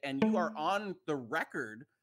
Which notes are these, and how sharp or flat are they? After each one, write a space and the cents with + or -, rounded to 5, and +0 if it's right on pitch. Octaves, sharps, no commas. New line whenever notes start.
A3 -10